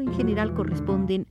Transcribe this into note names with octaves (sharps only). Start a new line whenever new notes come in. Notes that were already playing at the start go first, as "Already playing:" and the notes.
E2 B2 F3 G#3
F#3
F3
E3
D#3
D3
C#3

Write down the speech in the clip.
en general corresponden